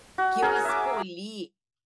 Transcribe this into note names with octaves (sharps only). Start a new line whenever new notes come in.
F#4
C#4 G#4 A#4 A#5
E5 D6